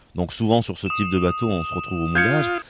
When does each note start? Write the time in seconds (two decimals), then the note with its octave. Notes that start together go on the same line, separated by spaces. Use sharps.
0.86 D#6 E7
2.15 F4 G6 G#6 C#7